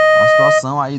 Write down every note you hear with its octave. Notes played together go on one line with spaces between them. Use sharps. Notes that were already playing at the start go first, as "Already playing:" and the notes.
Already playing: D#5